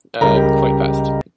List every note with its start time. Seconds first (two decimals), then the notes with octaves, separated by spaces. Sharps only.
0.21 C#2 C#3 G3 A#4 A#5
0.35 G4 G5